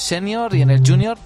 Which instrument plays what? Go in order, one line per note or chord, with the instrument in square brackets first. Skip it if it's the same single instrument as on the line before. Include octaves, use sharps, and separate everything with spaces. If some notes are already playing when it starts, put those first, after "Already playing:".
[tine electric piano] C3